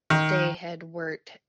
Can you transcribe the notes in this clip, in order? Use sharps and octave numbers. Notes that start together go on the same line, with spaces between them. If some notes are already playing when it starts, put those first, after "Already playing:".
D#3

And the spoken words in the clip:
they had worked.